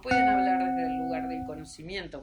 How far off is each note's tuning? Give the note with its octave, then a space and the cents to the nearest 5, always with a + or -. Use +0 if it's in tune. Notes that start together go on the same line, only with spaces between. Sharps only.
C4 +0 F#5 +0